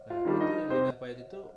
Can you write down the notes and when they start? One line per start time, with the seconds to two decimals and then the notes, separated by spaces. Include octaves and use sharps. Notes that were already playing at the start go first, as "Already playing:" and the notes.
0.10 F4 F5
0.25 D#3 G3 D4
0.40 D#4 D#5
0.70 C3 C4 C5